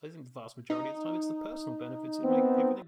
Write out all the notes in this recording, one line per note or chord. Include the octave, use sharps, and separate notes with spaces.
D#4
B3 C4